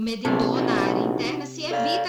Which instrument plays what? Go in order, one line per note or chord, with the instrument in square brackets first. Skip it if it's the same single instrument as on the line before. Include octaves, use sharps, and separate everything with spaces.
[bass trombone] A#1 [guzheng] C3 [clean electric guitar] B3 G#4 A4
[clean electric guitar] E3 D#4 F#4
A4 D5 F5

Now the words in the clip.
medidor na área interna, se evita